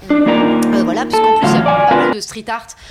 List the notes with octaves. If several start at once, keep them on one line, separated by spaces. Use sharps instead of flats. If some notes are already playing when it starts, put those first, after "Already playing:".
D4
A#3 D#4 F4 A#4 A#5
A4
E2 A2 D3 F#3 F4 F5
D5 G#5
C4 D4 F4 A#4 B4